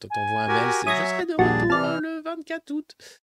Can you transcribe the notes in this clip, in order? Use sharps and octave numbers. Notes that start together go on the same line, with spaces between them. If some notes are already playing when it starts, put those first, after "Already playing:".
G#5
F#4 G4 A#4
F#3 C#5 E5 D#6 G#6 A#6
A#1 D#2 A#2 G3 D4 F#4 G#4 A6
C3 E3 D5 A5 F6